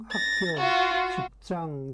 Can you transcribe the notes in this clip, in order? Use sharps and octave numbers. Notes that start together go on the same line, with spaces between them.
A6 A#6
F4 F#4
F#4